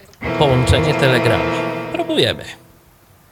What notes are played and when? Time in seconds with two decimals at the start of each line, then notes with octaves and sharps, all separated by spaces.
0.21 B2 E3 F3 A3 A#3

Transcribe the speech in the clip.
Połączenie telegrama. Próbujemy.